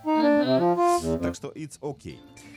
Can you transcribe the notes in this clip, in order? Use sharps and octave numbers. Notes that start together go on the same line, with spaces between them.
D#4
D4
C3
F3
F4
E2
F2